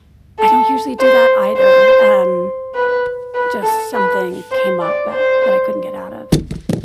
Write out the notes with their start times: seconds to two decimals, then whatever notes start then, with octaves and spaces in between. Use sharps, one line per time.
0.39 A4
0.99 C5
1.57 C5
2.75 B4
3.34 B4
3.63 A4
3.93 B4
4.51 C5
4.81 D5
5.11 C5